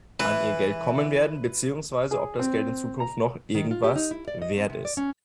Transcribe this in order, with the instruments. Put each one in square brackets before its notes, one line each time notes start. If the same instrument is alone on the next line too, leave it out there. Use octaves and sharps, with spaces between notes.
[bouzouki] E3 [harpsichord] B4
[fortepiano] G#4
C4
A#5
[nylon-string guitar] D#3
F4
G4
D#4
E4
D5
D#5
C4
C3
D5
C#4